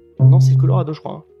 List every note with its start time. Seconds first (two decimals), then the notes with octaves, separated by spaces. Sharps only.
0.20 C3